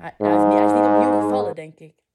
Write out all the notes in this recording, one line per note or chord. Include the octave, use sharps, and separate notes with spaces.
G#2